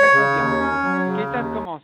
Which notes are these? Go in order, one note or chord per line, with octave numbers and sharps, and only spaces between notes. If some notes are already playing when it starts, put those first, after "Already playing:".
Already playing: C#5
C#3
D#2
C#4
F#3
C#3
D#2